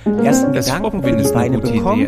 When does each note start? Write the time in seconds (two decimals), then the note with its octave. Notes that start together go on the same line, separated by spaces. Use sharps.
0.06 G#3
0.18 A#3
0.30 C4
0.42 C#4
1.04 C#4
1.24 G#4
1.66 A#3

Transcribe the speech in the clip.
ersten das Gedanken für die Weine bekommt. Idee.